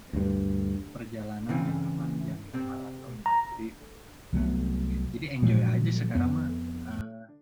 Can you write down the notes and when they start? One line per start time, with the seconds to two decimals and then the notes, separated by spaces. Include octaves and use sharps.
0.13 D2 G2
1.49 C#3 E3 C4
2.54 C3 C4
3.26 A#5
4.33 C2 F#3 A3 B3
5.42 A#2 F3 F#3 G#3
6.15 F2 B3